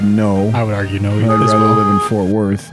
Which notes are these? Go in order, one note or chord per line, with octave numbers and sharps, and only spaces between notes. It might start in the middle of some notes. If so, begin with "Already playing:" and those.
G#4